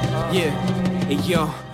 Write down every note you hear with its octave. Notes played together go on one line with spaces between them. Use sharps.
F#3